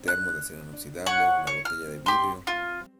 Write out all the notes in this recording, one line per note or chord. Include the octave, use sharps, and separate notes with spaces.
F#6
C#5 F#5
C#5
F6
G4 C6
F4